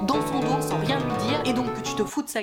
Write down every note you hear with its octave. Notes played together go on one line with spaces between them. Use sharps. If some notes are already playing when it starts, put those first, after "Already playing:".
Already playing: F#3 D#4
D3 E3 A3
F#3
D#3
C4
D#3 D#4
C3 A#3
B2
A2 F#4
A#2 E4
B3
C3
A4
C#4